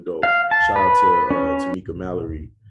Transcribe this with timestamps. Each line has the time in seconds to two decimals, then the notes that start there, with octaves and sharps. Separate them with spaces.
0.23 F5
0.51 A5
0.76 B4
1.31 C#4